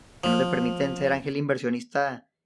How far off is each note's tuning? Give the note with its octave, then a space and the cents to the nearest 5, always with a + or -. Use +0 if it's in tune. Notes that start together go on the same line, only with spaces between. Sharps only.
F3 +20